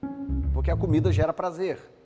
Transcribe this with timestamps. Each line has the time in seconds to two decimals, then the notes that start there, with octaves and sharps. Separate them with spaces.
0.03 C#4
0.29 C2
0.43 C#2
0.72 A1
0.90 A#2
1.04 F#2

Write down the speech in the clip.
Porque a comida gera prazer.